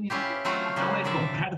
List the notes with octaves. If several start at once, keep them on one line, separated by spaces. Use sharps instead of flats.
C#4 E4 F4 G4
F#3 A3 C4 F4 F5
C#3 F#3 G3 A#3
A2 D3 F3 D5 E5